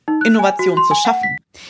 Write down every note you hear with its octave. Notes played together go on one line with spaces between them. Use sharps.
D#4
F#6
G#5
F#4
C6
G#5
F#5
B6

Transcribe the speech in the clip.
Innovation zu schaffen.